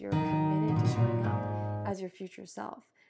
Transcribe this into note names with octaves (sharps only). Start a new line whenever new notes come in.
D#3
B2
A#2
B2
A#2
G#2